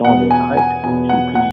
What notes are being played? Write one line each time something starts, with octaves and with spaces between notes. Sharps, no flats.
E2 B2 B3 F#5
G#5
G#5
E2 B2 B3 G#5
F#5
F#5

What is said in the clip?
ans et elle arrête. C'est plus du